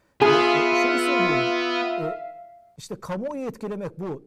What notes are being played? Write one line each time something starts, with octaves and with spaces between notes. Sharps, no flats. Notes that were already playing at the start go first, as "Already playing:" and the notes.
B3 F4 G#4 E5 F5